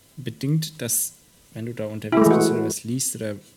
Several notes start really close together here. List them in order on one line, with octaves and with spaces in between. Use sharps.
E4 A3 G#3 E3 F#4